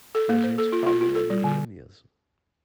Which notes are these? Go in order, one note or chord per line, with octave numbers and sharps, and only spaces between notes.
A4
A#3
C5
A4
F4
F4
F4
A4
G3
D3